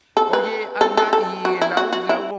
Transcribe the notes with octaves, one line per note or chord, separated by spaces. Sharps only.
A4
B4
A4
A4
A4
F#4
E4
F#4
F#4
E4